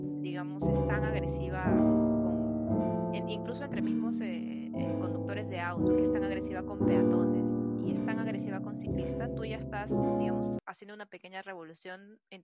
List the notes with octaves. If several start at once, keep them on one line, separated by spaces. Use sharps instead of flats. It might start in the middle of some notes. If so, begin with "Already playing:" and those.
Already playing: D3 F#3 B3
D2 C#3 E3 G3 B3
A2 F#3 A#3 D#4 G4
A2 F3 A3
D#3 G3 A#3
G#2 E3 A3 C4 E4
D#2 D#3 F#3 B3
A#2 G3 B3 D4 F4
C3 E3 G3 A#3 D4
C#2 C3 E3 G#3 B3
B2 G#3 C#4 F4